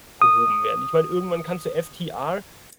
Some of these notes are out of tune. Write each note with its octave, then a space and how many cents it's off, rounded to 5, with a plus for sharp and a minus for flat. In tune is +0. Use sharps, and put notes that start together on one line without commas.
D#6 -10